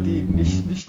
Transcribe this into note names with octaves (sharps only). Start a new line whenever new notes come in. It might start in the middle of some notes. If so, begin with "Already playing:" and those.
Already playing: F#2
F#2
E2 G2
F#2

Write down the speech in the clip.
die nicht, nicht,